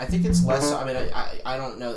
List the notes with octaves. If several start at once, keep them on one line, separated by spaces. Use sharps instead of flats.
F3
F3
B2
C#3
D3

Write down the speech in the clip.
I think it's less. I mean, I, I, I don't know.